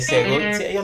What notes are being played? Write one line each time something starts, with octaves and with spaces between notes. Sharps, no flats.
D#4
A4
G3
A#3
G#3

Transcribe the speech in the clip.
según si ellos